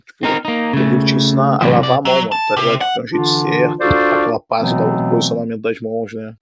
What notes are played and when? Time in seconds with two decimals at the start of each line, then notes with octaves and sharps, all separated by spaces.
0.23 C4 D#4 A#4
0.45 A#3 D#4
0.73 C#3 A3
1.61 A2 C3 E3 F#3 G4 C5
1.80 C3 D5
2.05 F#3
2.32 A5
2.57 C3
2.81 F#5
3.13 D3 E3 D4 F4
3.80 D4 F4 F#4 A4 C5 D5
4.60 B2 E3 F#3 A3 B3 C4